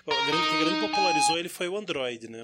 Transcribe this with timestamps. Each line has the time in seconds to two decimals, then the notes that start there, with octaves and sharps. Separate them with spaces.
0.11 A#4
0.32 D#4
0.94 G#5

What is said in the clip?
O grande, que grande popularizou ele foi o Android, né?